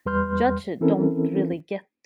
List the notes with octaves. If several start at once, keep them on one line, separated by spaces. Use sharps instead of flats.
E2 G3 B4 C6 F6 G6
E3 C4 C#4 E4 A4 A#4